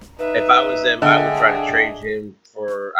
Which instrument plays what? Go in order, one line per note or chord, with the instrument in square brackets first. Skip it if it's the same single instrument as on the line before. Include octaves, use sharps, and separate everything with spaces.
[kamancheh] D#4 E5 [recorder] B4
[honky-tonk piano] D3 [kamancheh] D4 G#4 [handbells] D#5 E5 F#5 [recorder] G5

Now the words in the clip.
If I was them, I would try to trade him for.